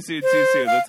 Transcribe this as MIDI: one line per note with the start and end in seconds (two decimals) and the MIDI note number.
0.23 0.65 72
0.66 0.80 77